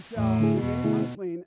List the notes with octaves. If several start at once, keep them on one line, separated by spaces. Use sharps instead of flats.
E2 A2
D3 A3 E4 G#4
E2 B2
D3 A3 E4 G#4